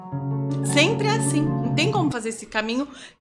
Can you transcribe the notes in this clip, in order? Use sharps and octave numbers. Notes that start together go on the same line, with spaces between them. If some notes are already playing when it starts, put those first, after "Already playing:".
Already playing: F#3
C#3
A3
D4
G#5
F#3 A5
C#3
A3 A5
D4
F3
C3
A3